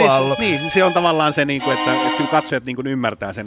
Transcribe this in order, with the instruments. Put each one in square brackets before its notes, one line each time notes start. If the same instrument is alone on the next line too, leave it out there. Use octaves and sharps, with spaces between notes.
[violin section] D5 G#5
C4 D#4 F#5 A#5 C6 F6